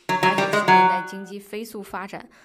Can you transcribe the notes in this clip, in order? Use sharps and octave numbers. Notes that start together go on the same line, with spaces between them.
F#3
F#3
G3
G#3
F#3